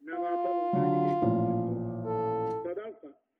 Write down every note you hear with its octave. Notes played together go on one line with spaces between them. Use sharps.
F4
D3 F#3
A1 A#2 F3
A4